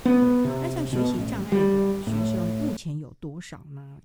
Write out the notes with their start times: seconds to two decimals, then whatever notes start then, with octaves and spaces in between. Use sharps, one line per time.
0.05 B3
0.45 C3
0.93 B2
1.16 A1
1.52 G3
2.07 A2